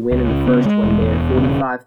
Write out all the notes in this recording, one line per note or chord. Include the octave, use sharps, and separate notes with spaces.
C#2
C#3
B3
G#3
E1
E2
E1
C#3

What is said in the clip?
win in the first one there, 45